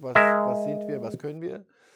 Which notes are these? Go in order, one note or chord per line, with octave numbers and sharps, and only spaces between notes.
G#3 A#4 E5